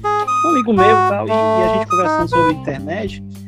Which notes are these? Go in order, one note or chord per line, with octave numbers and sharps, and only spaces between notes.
G#4
D#6
F#4
A3
D#6
D#4
B4